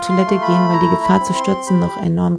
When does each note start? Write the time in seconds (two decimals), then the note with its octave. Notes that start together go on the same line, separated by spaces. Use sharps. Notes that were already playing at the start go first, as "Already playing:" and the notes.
Already playing: F4
0.10 C6
0.26 A3
0.42 B5
0.73 E4 A#5
1.04 B5
1.20 C4
1.35 C6
1.66 G4 B5